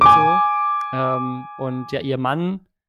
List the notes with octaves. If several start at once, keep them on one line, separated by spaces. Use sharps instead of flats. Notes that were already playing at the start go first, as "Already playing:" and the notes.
G#5 D6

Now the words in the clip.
und so. Ähm, und ja, ihr Mann